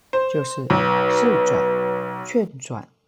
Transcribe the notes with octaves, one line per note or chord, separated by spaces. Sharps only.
C5
B1 B4